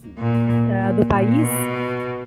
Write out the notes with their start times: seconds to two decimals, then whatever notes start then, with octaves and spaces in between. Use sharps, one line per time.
0.19 A#2
0.82 A#2
1.13 A#2
1.44 B2